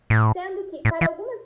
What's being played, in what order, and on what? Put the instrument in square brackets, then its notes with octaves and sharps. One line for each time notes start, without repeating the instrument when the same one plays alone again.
[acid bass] A2
A2
E3